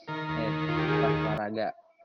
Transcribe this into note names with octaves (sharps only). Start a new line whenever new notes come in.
D#3 A#4
D#2
D#3
D#2 F4
G4
D#3 G#4
D#2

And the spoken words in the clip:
Ya, pas olahraga.